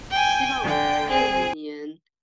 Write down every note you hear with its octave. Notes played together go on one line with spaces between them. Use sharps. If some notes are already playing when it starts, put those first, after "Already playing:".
G5 G#5
D3 G5
C4 G#4